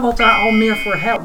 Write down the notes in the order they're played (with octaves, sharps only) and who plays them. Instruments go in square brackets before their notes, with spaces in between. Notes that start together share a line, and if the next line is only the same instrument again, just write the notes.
[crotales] C7 C#7 D#7 F#7 G7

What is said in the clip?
wat daar al meer voor helpt,